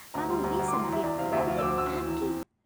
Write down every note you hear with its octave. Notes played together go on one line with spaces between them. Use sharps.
D2 A#5
G3 C6
D2 A#5
D2
D6
E3 C6
A#5
E2 E5
E2 D5
C3 F5
D2 E5
F3 F5
E6
D2 D6
D2 E6
E3
E2
C4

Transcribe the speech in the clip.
मानो ये संकेत किया कि आपकी